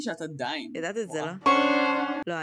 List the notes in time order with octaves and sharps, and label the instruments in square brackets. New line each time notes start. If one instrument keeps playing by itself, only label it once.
[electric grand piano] C#4 [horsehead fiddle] D4 [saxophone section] C5 F#5 [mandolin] C#6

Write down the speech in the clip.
שאת עדיין. ידעת את זה. לא? לא,